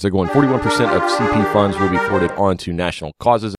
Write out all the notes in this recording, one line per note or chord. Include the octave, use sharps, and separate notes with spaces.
G#4
D4 G4
G#4
D4
A#4
F4 G4
G4
D4
G#4
D#3 G4
G#4
G3
G4
G3 A#4
C5
D#3